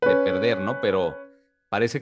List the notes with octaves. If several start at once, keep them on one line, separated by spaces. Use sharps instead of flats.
C#4 B4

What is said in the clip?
de, perder, ¿no? Pero parece